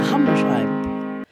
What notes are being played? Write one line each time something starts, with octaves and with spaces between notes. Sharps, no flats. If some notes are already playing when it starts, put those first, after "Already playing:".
Already playing: D#3 G#3 C4
D#3 G#3 C4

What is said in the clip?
Hammersheim,